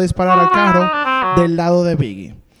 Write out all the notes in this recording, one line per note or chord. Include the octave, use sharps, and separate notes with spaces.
F#4
F#4
F4
E4
D#4
D4
C4
F#3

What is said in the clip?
disparar al carro del lado de Biggie.